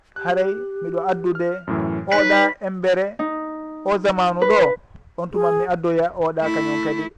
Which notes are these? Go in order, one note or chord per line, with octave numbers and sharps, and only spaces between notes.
G4 F#6
F6
F#2 A2 E3
D#4 B4 C#5 B6
D#4
B4
G#4
A3 E4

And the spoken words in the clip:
haray miɗo addude oɗa embere o zamanu ɗo. on tuma mi addoya oɗa kañum kadi.